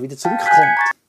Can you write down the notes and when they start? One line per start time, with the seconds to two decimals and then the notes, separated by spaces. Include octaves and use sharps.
0.25 F5 G5 A5
0.46 G#5 F#6 G6 B6
0.62 G#6 C#7
0.77 A#5 C#6 A6